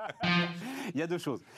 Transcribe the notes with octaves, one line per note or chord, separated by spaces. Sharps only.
F3